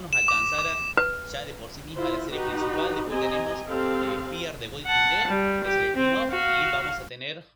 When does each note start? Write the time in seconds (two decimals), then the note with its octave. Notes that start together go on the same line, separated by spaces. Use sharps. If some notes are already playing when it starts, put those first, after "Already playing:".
0.13 E7
0.28 D6
0.59 D6
0.97 B4
1.94 E4 F4 C5
2.29 D#4 F#4 G4 B4
3.08 C4 G4 D#5 G#5 A#5
3.67 C4 G4 A4 F5
4.87 F#5 A5
5.28 G3
5.64 G4
5.96 C4
6.32 F#4 F5